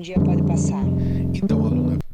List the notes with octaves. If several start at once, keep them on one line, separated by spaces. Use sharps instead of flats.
F2 D3 G3
F2 C3
G3
F2 D3 A3
B3